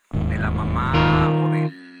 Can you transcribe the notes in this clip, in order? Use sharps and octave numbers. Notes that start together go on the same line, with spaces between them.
D1 D#2 G#2
D#3 F4 A#4